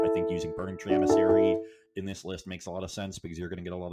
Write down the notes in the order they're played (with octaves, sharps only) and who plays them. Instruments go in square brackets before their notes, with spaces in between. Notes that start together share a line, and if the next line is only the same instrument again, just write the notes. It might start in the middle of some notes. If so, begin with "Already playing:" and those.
Already playing: [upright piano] E4 A4
D4 F#4
E4 A4
E4 A4